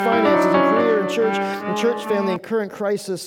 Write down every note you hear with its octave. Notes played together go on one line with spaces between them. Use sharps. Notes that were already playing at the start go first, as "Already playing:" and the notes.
Already playing: G3
E4
D4
F#3 D#4
C#4
D4
G3
G#3
A3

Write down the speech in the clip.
finances and career and church and church family and current crisis.